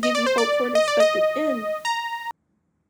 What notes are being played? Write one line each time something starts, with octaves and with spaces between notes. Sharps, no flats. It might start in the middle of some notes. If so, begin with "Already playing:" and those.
D#5
D5
C5
D5
D#5
D5
D#5
A#5